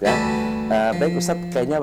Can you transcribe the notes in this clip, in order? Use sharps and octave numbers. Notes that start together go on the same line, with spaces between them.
D2 E3 G3 F#4 A4 G#5
F3